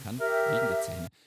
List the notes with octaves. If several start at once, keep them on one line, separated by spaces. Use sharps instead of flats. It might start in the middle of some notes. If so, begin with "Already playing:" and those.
G4 A#4 E5